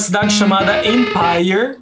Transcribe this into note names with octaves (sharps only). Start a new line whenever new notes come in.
G#3
F4 D#5
G#4 A4
G4 F5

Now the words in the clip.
cidade chamada Empire,